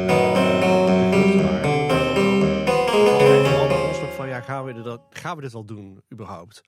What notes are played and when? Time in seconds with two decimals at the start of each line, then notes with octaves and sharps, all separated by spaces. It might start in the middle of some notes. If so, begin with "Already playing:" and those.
Already playing: F#2
0.09 D#3 B3
0.35 F#2 C4
0.62 F#3
0.88 F#2
1.13 G3
1.39 D#2
1.64 D3
1.90 D#2 C4
2.16 G3
2.42 D#2
2.67 F3 B3
2.88 A#3
2.93 G#3
3.06 B3
3.20 C#3 B3
3.26 C4
3.45 D#2 C#4
3.70 F3